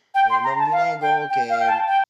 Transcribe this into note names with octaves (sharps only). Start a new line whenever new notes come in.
G5
C6
A#5
A5
F5
G5
G5
F5
G5
A5
G5